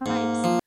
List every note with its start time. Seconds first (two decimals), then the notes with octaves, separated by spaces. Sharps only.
0.01 C4
0.06 G#2 A#3
0.44 F3